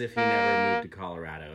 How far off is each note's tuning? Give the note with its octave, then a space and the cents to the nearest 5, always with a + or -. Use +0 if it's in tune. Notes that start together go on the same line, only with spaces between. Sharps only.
A#3 +10